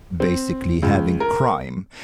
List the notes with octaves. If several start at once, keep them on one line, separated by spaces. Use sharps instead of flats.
C4
C#2
A#4